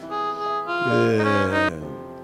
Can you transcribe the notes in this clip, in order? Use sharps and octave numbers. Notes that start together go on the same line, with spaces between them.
G#4
G#4
F4
D#4
C#4
D#4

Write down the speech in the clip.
é,